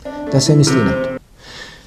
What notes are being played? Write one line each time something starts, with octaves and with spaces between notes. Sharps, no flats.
D4
A3
E3
C3
C4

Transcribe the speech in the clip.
Da se misli na to.